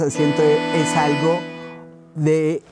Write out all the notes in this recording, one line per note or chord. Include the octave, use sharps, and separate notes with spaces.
E3 B3 D4 B4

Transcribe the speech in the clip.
haciendo es algo de